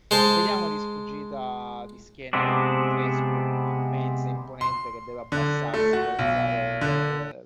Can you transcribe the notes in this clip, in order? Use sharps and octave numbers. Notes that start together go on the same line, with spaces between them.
G#3 C5 A5
C3 G#3 B3 C4 D4
C6
D3
A3
F#4
B1
D3